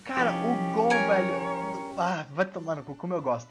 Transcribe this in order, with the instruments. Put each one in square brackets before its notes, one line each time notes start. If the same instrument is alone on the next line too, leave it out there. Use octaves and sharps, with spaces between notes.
[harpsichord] C2 F3 D#4 [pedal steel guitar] C#4 G4
[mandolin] A#4 G#5 [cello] C#5